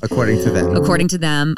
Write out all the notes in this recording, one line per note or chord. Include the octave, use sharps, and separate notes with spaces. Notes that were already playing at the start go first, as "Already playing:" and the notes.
F2
F#3
F2
F2
D3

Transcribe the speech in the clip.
according to them, according to them.